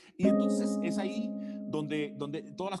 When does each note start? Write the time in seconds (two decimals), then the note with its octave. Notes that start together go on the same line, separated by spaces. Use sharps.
0.23 G#3 C4 C#4 D#5